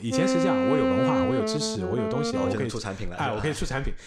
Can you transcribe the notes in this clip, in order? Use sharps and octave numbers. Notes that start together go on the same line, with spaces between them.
C4
A3
A3
F#3
A3
A#3
C4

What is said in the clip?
以前是这样，我有文化，我有知识，我有东西，我可以出产品了，哎，我可以出产品。